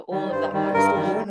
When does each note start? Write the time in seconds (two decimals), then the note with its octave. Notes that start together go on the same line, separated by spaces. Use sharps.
0.11 D#3 G3
0.32 G2 C5
0.53 D#3 G3
0.74 G2 A#4
0.95 D#3 G3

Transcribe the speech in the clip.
all of that backlash, they're still doing